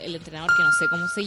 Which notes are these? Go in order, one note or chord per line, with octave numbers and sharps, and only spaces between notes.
F6